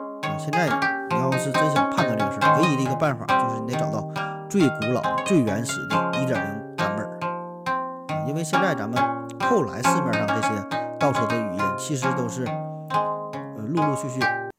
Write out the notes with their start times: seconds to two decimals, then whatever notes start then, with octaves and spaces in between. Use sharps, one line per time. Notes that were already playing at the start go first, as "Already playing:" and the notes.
Already playing: G#3 C#4
0.23 D#3 C#5
0.53 G#4
0.67 A#3 C#4
0.82 G4
1.11 F3
1.32 D#4
1.54 C4 D#4
1.76 C#4
1.97 C3 D#4
2.20 C#4
2.41 D#3 G#3 C#4 C5
2.63 D#5
2.86 A#2
3.29 G3 C4
3.73 D#3
4.16 G3 A#3
4.60 D#3 F5
4.82 D#5
5.03 G#3 C4
5.18 C#5
5.26 D#5
5.47 C#3
5.69 F5
5.90 F3 G#3 C#4 F5
6.13 D#5
6.34 C#3 G4
6.78 F3 A#3 D#4
7.21 F3
7.66 C4
8.09 D#3
8.53 G3 A#3 C#4
8.96 A#2 C#4
9.40 G3 C4
9.84 F3 C#4
10.13 D#4
10.28 A#3 C#4
10.43 C#4
10.71 A#2 D#4
11.01 C#4
11.15 G#3 C#4
11.30 D#4
11.59 C3 F4
12.02 F3 A#3 C#4
12.46 D#3
12.90 G#3 C4
13.33 C#3
13.77 G#3 C#4
14.21 A#2 G4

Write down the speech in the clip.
啊？现在你要是真想判断这个事儿，唯一的一个办法就是你得找到 最古老、最原始的1.0版本。啊，因为现在咱们后来市面上这些倒车的语音，其实都是，呃，陆陆续续